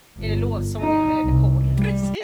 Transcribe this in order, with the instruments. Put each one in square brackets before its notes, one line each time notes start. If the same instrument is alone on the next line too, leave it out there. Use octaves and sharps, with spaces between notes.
[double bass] G1
D#4
C2
G3